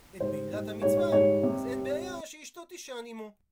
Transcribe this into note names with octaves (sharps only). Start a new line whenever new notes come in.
G#2 G3 C5
G#2 G3
G#2 G3 C#5
C#5
G#2 G3 C#5
C3 G3